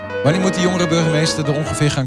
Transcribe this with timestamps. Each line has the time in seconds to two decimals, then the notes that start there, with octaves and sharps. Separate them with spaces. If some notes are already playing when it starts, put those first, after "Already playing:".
Already playing: G2 D#5
0.10 B4
0.26 D#3 A#3 E4 G#4 C#5
0.42 D#5
0.59 G2 D#5
0.80 C#5
0.91 D#3 A#3 E4 G#4
1.02 B4
1.24 G2 C#5
1.45 D#5
1.55 D#3 A#3 E4 G#4
1.67 E5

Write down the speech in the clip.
Wanneer moet die jongere burgemeester er ongeveer gaan